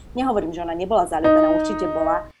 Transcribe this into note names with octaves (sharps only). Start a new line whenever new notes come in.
D#4